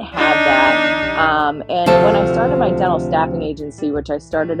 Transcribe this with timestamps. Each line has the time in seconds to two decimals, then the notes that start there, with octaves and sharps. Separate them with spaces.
0.14 D4 D#4
1.86 D2 C3 F3 A4 A5